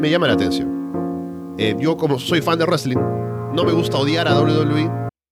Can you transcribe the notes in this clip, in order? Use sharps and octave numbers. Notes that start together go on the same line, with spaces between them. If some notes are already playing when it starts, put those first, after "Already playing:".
Already playing: F3 C#4
F3 A#3 C#4
F3 A#3 C#4
F3 A#3 C#4
A#2 F3 G#3
A#2 F3 G#3
A#2 F3 G#3
A#2 F3 G#3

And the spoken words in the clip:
llama la atención. Eh, yo como soy fan de wrestling, no me gusta odiar a WWE.